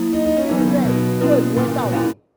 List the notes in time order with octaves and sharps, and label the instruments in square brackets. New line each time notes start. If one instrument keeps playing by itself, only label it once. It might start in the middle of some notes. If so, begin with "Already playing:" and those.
Already playing: [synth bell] F#3 A#3 E4
[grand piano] D#4
D#4
C#4
[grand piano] E3 [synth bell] F#3 B3 D#4
[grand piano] D#3
C#3
D#3
B2
[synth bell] A#3 C#4 E4 B4
[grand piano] A#2
A#2
B2
[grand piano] A#2 [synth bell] F#3 C#4 E4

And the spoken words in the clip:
运费会不会到顶？